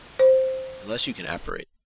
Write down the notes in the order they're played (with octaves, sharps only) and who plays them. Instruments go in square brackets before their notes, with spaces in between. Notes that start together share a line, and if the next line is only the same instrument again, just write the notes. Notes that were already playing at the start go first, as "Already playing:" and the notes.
[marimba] C5